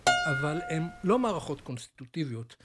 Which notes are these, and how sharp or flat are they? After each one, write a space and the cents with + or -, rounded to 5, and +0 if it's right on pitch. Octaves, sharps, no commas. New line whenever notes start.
F5 +35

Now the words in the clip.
אבל הן לא מערכות קונסטיטוטיביות.